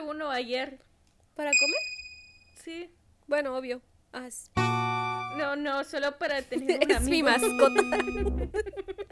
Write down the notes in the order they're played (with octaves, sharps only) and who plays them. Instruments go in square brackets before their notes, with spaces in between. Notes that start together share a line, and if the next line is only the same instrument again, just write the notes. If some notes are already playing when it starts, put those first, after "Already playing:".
[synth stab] D#7
[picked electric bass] A#2 [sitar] F#4 [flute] A5 [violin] D6
[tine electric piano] B3 [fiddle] D#6
[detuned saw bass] C2